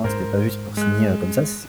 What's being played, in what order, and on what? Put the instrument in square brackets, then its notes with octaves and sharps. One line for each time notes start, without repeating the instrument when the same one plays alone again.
[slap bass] G#2 [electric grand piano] A#4 C5
[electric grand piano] G#3 F#6